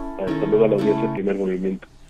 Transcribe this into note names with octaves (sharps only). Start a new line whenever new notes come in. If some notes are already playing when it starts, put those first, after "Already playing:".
Already playing: C#4 E4 A4
D#3 C#4 E4 A4
C#3
A3 C#4 E4 A4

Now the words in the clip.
Saludo a la audiencia del primer movimiento.